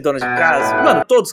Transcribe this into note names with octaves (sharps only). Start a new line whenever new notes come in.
B2
B4
A2
F#5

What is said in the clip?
dona de casa. Mano, todos